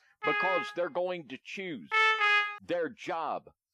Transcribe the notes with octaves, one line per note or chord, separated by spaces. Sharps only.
G#4
A4
G#4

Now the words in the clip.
because they're going to choose their job